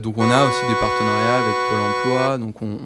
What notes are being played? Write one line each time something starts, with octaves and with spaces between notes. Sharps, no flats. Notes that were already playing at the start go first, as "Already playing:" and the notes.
F#4 B4 C#6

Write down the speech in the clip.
donc on a aussi des partenariats avec Pôle Emploi. Donc on,